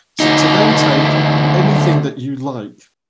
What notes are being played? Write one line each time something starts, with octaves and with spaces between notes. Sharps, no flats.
D2 D#4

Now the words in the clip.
To, to then take anything that you like